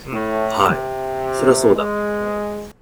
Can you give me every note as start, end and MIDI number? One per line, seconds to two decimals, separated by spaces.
0.12 0.59 45
0.59 1.70 48
1.75 2.66 56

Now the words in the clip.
うん。はい。それはそうだ。